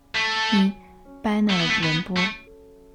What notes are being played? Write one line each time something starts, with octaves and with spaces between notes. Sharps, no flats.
A3
A3
B3
A3
B3
A3